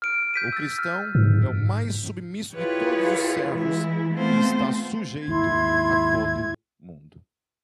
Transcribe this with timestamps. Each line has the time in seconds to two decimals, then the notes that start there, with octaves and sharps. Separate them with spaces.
0.02 F6 D7
0.34 G6 B6 D#7
0.52 E6 A6
0.78 F6
1.15 G#2
2.54 E4 F4 G4 G#4 B4 C#5
3.48 E3 G#3 E4
4.13 A3 B3 C4 F4 C5
5.28 D#2 G#2 E4 C6 G#6